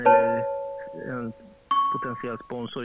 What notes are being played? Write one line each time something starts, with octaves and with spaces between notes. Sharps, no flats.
B4 C#5 A5
C#6